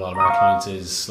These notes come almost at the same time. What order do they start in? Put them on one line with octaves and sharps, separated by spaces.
A#5 D#6 C#6 F5